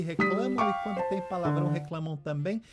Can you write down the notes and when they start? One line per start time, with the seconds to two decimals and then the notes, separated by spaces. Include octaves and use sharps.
0.19 G3 D#6 B6
0.58 F5 G5 C#6 D6
0.97 C5 A5
1.45 D3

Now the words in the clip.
reclamam e quando tem palavrão reclamam também.